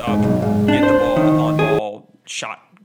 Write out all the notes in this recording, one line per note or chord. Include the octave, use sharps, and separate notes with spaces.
G#2
B1
G#2
D4
C5
D#3
G#4